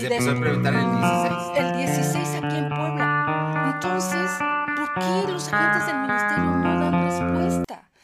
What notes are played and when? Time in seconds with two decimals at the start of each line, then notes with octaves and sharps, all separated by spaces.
0.19 B2
0.46 B1
0.75 A#3
1.03 F3
1.31 F3
1.59 F3
1.87 D3
2.15 D3
2.43 D3
2.71 D3
3.00 D4
3.27 D#3
3.56 D4
3.84 F#3
4.12 D4
4.40 D4
4.68 D4
4.96 F#3
5.24 D3
5.53 G#3
5.80 G#3
6.09 G#3
6.37 F2
6.65 F3
6.93 F3
7.21 F2